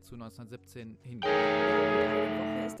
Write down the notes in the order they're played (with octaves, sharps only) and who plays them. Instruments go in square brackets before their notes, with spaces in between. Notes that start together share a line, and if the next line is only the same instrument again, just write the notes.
[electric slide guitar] A3 D#4 G5 [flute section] G#4 A#4 C#5